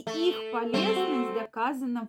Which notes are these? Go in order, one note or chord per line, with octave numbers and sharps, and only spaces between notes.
A3
G3 A3 C4
F#4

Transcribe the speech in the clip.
их полезность доказана